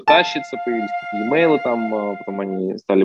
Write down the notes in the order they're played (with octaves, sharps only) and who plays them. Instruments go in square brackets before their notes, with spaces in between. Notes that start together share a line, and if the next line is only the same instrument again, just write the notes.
[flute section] F5 [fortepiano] A5